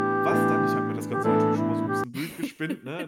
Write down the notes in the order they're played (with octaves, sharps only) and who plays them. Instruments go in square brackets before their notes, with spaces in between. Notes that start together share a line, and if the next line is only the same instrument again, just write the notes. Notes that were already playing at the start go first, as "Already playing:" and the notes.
Already playing: [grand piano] A2 E3 B3 D4 [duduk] G4
[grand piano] A2 E3 B3 D4
[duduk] G4
[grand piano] A2 E3 B3 D4 [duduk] A4
[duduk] E4
G4